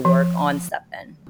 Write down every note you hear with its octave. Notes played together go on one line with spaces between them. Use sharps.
F3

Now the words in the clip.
work on STEPN.